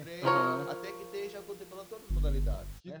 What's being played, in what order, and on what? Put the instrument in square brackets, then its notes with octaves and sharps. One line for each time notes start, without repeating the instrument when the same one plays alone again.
[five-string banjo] F3 A#4 C#5
[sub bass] G1